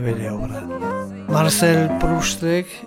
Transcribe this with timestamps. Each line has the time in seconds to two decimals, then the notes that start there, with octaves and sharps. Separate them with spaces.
0.09 G2 F4
0.23 G#2 C#5
0.39 F2 E5
0.54 C#5
0.62 F2
0.68 C5
0.80 G2 A#4
0.91 C5
1.28 G#2 C5
1.44 C#5
1.58 F5
1.74 G2 F5
1.87 F2 E5
2.00 F2 F5
2.18 G2